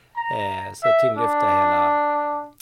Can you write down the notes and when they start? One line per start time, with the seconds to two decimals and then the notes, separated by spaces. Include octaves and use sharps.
0.16 A#5
0.83 E5
1.17 D4